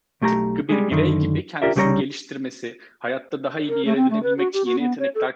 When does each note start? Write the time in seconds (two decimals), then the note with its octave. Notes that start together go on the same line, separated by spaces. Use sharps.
0.21 B1 A3 G4 G#5 A#5
0.69 G3 G#3 G#4
0.91 F#2 D3 D#3
1.62 F4 G4 A#4 D5 E5
1.76 C2 C#3 G3 G#4 C#5 A#5
3.68 A#4
3.85 A3
3.96 C4
4.10 A3
4.23 B4
4.38 F#4
4.53 G4
4.65 F#4
4.79 B3
4.99 C#5
5.14 A4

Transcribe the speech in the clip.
tıpkı bir birey gibi kendisini geliştirmesi, hayatta daha iyi bir yer edinebilmek için yeni yetenekler